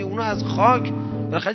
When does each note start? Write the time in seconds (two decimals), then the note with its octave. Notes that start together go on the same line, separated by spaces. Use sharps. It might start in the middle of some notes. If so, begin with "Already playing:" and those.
Already playing: G#2 D3 E3 B3
0.31 A2 D3 G#3 C4
0.51 C3
0.72 D3
1.11 A2 D3 G#3 B3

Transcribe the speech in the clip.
اونو از خاک. بالاخره